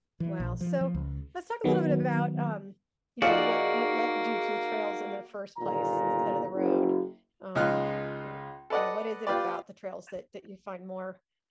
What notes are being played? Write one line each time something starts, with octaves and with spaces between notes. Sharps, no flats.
E3
A#1
F3
F3
C#2
D#3 F#3 B3
F3 A#3 D#4 F4 F#4 G#4 D5
G1 D#2 A#2 A#5
F#1
C#2 G#3 D#4 F4 F6 F#6
A4 B4 D5 D#5 F#5
F4 G4 B4 D5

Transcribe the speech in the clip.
Wow. So let's talk a little bit about um, you know what what led you to the trails in the first place instead of the road. Um, you know, what is it about the trails that that you find more,